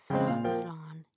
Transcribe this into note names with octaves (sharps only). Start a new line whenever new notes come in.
C#3 G#3 C4 G5
A#2 F5
F3 A#3 G5